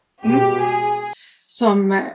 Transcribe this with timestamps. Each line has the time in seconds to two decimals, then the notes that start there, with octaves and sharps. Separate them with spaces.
0.25 B2 G#3 G4
0.61 G#4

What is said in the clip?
Mm. Som,